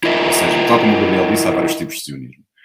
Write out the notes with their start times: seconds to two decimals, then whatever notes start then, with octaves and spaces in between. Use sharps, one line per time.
0.03 E4 F4 A#4 D#5 E5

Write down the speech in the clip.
ou seja, tal como o Gabriel disse, há vários tipos de zionismo